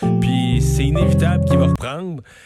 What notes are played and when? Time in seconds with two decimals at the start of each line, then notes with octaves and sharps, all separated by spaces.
0.02 A#2 F3 A3 G4
0.52 C2 C3 D#3
0.95 D5
1.01 F2 C3 D#3 G3 C4 C#5
1.50 F2 C#3 F3 C#5